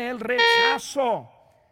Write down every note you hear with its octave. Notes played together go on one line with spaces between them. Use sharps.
A#4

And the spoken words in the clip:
el rechazo